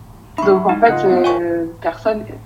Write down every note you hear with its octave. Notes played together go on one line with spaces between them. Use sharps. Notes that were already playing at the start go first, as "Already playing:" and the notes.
D3 D#4 E5 B5 C#6
F#3
G#3 D#4 E4 D#5
C#3 F4 D#5 F#5
B3 C4
A#4 C#5 E5 G5 G#5 C#6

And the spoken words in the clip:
Donc, en fait, euh, personne.